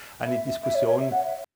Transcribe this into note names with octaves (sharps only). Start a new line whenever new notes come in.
E5
E5
C#5
C#5
E5
F#5
E5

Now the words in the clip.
an die Diskussion